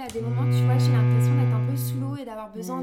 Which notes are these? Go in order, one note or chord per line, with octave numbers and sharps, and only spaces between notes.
B2